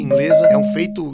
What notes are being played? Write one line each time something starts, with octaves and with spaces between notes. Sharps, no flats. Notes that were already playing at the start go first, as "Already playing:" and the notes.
Already playing: D#3 G#3 B3
C#5
D#5
D#5
G#3